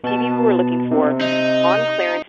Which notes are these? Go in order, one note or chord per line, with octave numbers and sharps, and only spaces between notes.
B2 A5
C3
D#4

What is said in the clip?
TV we were looking for on clearance